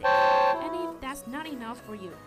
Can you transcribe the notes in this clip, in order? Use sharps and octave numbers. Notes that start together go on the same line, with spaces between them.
C5 C#5 G5 A5
E4